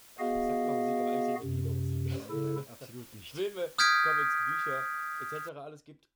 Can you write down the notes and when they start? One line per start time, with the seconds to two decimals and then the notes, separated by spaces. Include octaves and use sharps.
0.19 B3 F#4 G#4 D#5 F5
1.42 F#2 C3
2.30 C#3 E4 A4
3.78 D#6 F6 G6 G#6 B6 D7